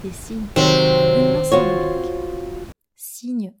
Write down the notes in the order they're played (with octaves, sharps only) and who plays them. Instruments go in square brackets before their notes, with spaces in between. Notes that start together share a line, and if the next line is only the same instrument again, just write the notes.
[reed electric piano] C2 D#3 [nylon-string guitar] C3 F#3 [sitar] C4
[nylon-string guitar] F4 F#4 C#5